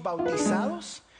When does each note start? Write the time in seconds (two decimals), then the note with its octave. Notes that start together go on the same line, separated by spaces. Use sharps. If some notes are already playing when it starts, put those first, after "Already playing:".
0.19 F4
0.26 B4
0.32 G#4
0.39 D4
0.46 G#3